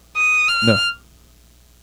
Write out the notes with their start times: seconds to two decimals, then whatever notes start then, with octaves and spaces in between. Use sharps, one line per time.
0.17 D#6
0.48 F6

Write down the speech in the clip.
No.